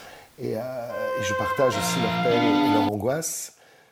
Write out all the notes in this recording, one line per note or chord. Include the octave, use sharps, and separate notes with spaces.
C5
F3 A#4 F5
B3 D4